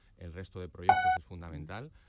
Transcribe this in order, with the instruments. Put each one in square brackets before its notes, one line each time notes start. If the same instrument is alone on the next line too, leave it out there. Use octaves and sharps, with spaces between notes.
[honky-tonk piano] F#5